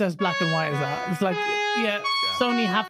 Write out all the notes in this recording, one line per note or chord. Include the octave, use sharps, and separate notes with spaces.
C#5
B3
G#4
C#6
F#4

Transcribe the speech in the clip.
as black and white as that. It's like, yeah, Yeah. Sony have